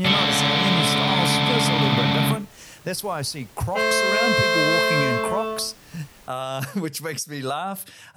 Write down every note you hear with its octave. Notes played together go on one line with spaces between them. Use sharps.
C#2 D3
A3 C5